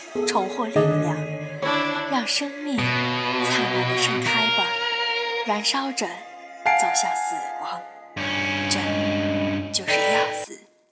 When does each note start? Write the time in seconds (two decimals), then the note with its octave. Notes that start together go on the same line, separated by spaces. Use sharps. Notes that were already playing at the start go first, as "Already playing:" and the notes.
0.15 B3 G#4 A4
0.76 D3 D#3 D4 G#4 D#5
1.62 D4 E4 C#5
2.79 B2
4.27 A#4
6.66 F5 F#5 G#5 A5 C7 D7
8.17 G2 C#4
8.85 G#3 D#5
9.88 D#4 A4 B4 D5 G5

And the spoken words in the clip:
重获力量，让生命灿烂的盛开吧，燃烧着走向死亡，这就是要死，